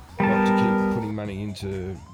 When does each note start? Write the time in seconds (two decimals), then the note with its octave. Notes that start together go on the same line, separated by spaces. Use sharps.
0.20 G3 B3 A#4 A5